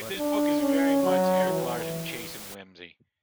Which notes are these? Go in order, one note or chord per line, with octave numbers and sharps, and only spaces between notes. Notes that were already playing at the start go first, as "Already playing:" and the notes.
D4
C#4
F#3
E3